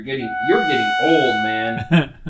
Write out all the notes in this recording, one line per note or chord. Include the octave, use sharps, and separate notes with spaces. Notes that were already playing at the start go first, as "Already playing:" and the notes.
F#5